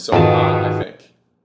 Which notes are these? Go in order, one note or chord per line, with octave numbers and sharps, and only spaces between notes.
F2 G#2 B2 D#3 F3 A5